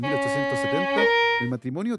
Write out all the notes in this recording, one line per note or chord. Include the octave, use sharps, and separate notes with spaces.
C#4
A#4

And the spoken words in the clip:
1870, el matrimonio